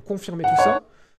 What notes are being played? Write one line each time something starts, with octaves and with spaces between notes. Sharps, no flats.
F#5
C#5